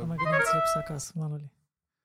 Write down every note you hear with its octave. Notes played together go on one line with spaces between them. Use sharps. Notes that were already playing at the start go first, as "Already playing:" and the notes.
C6
D#5
C#5
A#4
E5